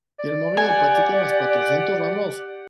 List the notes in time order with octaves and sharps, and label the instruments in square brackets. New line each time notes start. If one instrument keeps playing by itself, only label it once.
[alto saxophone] D5
[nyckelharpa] G4 F#5 [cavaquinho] G#5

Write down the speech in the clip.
y el momio del Pachuca en más 400, vamos,